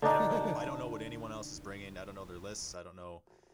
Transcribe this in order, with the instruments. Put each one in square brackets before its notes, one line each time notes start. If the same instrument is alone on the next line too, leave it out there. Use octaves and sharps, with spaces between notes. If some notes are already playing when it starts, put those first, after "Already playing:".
[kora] D3 D4 D#4